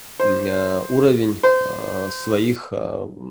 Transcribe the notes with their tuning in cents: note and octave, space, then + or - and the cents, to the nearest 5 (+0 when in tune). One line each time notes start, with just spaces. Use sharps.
C5 +5
C5 -25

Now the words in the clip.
уровень а, своих, а,